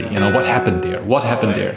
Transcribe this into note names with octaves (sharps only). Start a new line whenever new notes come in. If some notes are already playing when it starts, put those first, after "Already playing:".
F#3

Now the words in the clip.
Yeah. You know, what happened there? What happened there?